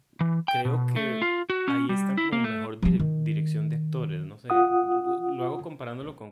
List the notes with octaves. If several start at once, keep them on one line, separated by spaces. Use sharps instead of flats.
E3
G5
B2
A3
F4
F#4
C#4
G3
E4
A#3
A3
F3 G3
D#3
F4 F#5 D#6